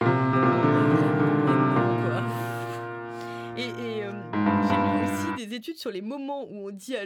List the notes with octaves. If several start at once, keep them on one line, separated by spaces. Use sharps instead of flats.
A#2
C3
C3
A#2
C3
D3
D#3
D3
C3
A#2
G#2
G2
G2